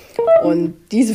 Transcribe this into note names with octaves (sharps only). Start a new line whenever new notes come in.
A#4
E5
D#5
D#4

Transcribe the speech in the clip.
Und diese